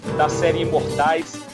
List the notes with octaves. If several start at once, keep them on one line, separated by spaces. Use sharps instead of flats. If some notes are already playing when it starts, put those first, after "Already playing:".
G1 C2